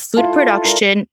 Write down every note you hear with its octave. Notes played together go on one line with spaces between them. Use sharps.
E4 F4 A4 C5
A#4 D5 F5